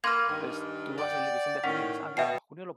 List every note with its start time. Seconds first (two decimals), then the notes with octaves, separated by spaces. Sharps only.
0.04 A#3 B4 C6 F6 G#6
0.29 G2 D#3 G#5
0.98 D5 F#5 G5
1.64 A2 D#3 C#4 F#5
2.17 B2 E5 G5 C7